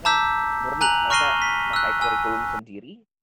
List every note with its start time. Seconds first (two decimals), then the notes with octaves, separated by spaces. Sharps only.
0.05 A5 A#5 D6 E6 G6 B6
0.81 G#5 A#5 F#6 F7 F#7
1.10 C#6 F6 A#6 C7 D#7 G7
1.42 B6
1.73 E6 F#6
2.01 G#5 E6